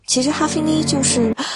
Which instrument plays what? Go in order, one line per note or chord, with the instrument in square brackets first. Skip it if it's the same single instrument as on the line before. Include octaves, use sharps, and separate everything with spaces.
[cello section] F#2 D3 F#3 A#3